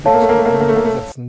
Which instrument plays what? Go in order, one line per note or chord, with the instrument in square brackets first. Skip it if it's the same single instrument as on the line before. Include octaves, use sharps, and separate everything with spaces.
[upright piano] A3 [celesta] C#5 F5 A5
[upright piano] A#3
A3
A#3
A3
A#3
A3
A#3
A3
A#3
A3